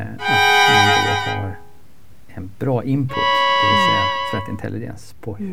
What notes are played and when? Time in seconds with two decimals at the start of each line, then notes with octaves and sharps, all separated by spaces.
0.23 G#4 F#5 G5 B5 A#6
3.14 C#5 B5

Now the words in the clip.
Eh, att man då har en bra input, det vill mm. säga threat intelligence, på mm.